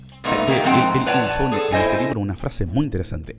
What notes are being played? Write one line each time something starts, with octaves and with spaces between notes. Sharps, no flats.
G2 A#2 A3 B3 D#4
D#3 A#3 G4
G#2 F3 C4 F#5 G5
B4 C#5 D5 F#5 A5
G#4 A4
E4 C5 D#5 G#5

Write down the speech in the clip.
eh, él, él, usó en este libro una frase muy interesante.